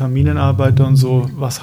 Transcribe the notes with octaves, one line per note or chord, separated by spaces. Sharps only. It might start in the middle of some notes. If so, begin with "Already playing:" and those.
F2
G2
A#2
C#3
C3